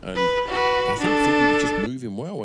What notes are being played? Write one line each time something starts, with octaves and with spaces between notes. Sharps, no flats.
B4
F#4 B4
D4 A4